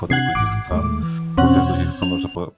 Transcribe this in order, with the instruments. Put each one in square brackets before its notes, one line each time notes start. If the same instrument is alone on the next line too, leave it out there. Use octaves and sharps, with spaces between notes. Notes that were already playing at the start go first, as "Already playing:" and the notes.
[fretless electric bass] C3 C4 D4 [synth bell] F#5 G#6 C7
[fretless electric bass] A1 G#2 [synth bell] D6
[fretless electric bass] D#2 G#3 A3
E3
[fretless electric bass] E2 B2 [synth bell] C4 C#4 F#5
[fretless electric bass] C#4 [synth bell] F7